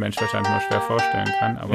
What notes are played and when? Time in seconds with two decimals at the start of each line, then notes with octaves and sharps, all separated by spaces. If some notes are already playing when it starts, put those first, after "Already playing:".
0.17 A#3 A#5
0.44 G4
0.71 A#3
0.99 G4
1.26 G4